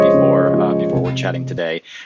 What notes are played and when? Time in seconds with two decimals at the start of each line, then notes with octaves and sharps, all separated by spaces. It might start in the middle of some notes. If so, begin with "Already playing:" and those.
Already playing: C#3 F3 G#3 C5 C#5 D#5
0.14 C#3
0.53 F3 G#3
0.93 C3